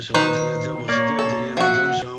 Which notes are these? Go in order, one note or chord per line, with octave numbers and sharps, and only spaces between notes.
D#3 D#4 B4 C5
A#3 A#4 C#5 D5
A4
F3 F#4 E5 F#5